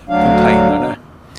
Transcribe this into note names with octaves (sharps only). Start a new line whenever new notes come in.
D2 F#3 D4 F5